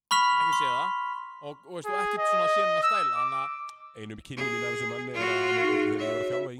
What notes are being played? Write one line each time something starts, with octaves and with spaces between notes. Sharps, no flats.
B5 C#6 F6 B6 F7
C6
G#4
D#5
E6
D6
G#4
F4 F#4
D#4 G#4
F#4 C#5 E5